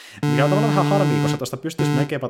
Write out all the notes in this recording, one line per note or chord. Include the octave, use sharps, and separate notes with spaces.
D3
D3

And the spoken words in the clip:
mikä on tavallaan vähän harmia, koska tuosta pystyisi melkeinpä